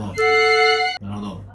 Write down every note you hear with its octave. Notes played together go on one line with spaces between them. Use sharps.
A4 F#5 F#6 C7